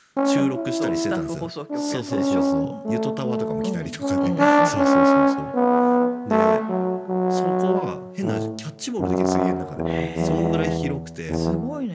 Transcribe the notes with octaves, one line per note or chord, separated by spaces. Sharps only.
C#4
E4
D4
C#4
A3
A3
C#4
D4
C#4
B3
A3
F#3
F#3
A2
F#2
E2
E2
E2